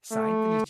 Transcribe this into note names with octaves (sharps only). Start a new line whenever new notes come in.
A3